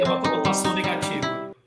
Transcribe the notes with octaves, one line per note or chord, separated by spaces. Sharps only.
C4
D#4
G3
D#4
G3
G3
E4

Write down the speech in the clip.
É uma conotação negativa.